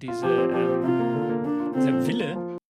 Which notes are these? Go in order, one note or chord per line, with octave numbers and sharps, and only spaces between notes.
F4
F3 G4
C4
F3 G4
C4
C3 F4
A#3
D3
A#3
A#3 D4
F4
D3 C4
F3
A#3
F4
F3